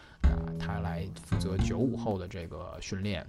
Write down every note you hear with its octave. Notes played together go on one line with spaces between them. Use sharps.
E2
F2
A#2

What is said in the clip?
那他来负责九五后的这个训练。